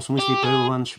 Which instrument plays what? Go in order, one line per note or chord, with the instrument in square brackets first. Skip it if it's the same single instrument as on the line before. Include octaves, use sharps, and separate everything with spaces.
[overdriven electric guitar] G4
G#4